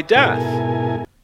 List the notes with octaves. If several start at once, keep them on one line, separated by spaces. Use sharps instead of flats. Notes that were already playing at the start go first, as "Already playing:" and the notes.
G#2 B2 E4 A4 A#4 G#5